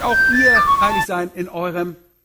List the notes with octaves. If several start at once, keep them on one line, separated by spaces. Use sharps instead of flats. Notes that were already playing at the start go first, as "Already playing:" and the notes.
G6
A6
D6
C#6
C#6
A5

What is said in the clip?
auch ihr heilig sein in eurem